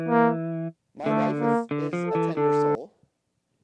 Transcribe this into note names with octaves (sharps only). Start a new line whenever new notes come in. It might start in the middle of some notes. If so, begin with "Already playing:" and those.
Already playing: E3
A#3
D3 A3
A#3
D3
F3
A4
E3
D3 A4